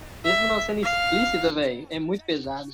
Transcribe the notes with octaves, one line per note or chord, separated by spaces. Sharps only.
E5
F5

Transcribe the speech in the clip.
mesmo não sendo explícita, velho, é muito pesado.